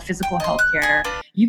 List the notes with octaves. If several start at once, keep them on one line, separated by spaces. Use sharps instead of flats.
G5
D#5 C6
F#6
G#4 G#5
D4 F4 B4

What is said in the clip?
physical health care, you